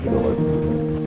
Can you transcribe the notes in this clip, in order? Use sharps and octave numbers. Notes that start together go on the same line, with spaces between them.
A#3
D#3
A#3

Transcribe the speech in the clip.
که دوباره ظهور